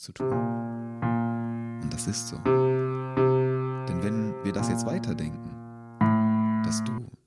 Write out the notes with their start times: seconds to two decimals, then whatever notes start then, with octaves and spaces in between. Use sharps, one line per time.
0.20 C3
0.32 A#2
1.02 A#2
2.46 C3
3.17 C3
4.59 A#2
6.01 A2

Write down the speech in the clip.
zu tun. Und das ist so. Denn wenn wir das jetzt weiterdenken, dass du